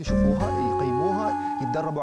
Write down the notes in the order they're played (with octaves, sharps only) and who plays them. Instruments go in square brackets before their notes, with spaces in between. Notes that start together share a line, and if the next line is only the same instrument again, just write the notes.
[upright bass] D1 G3 [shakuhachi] C5 [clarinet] D5
[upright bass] F#2 [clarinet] F#4 [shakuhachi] G#5
[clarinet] D4